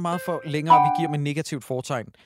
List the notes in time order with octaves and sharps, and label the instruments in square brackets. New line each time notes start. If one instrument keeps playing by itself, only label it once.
[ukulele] C5
[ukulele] D4 F#5 G5 [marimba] B5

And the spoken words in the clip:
meget for længere, at vi giver med negativt fortegn.